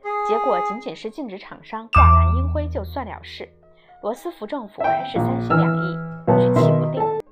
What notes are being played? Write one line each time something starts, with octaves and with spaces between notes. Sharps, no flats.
G#4
E2 D6 E7
E5 G5
A#1
E3 E6 F6
B1 B3 A5
B2 D#3 E5 C6
A4 A5